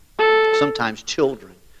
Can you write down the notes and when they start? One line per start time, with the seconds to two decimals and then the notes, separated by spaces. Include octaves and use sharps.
0.19 A4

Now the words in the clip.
Sometimes children,